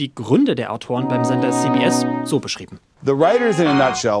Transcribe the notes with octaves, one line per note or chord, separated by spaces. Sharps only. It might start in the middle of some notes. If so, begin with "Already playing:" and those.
B2 B3 C#4 D#4
C4 G#4
B1 F#3 A3 A#3 F#4 F#5 C6 D#6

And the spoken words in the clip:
die Gründe der Autoren beim Sender CBS so beschrieben. The writers in a nutshell